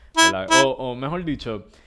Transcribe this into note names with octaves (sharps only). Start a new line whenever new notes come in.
E4
E4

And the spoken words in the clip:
¿verdad? O, o mejor dicho,